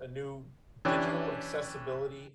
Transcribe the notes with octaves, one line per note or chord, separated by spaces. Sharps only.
E3 C#4 D4 G4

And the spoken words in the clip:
a new digital accessibility